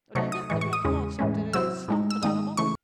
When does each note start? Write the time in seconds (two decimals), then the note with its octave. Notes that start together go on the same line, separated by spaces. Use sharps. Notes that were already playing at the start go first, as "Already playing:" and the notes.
0.15 C3 F#3 A3 D#4 C#6
0.32 D#6
0.50 A2 E3 G#3 C#6
0.61 C#6
0.73 D#6
0.85 E2 C#3 G#3 C#4
1.19 A2 E3 G#3 C#4
1.53 C3 F#3 C4 E4 E6
1.88 A2 G#3 D#4
2.10 E6
2.23 G#2 D#3 G#3 D#4 D#6
2.57 C#3 E3 A3 C#6